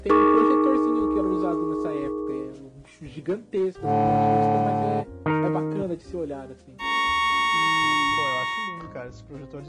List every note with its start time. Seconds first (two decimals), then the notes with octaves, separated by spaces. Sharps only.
0.10 D#4 G#4 A#4 C#6 D6
3.80 A2 D3
5.26 D#3 D#4 A#4
6.82 A#5 C#6